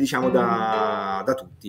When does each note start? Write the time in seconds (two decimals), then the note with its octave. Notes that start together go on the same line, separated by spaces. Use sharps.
0.22 F#3 G3 C5 D5
0.72 G#4 A4 D5 E5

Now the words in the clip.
diciamo da, da tutti.